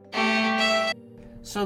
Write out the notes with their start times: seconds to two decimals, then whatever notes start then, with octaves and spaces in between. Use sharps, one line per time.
0.13 A3 G4
0.58 E5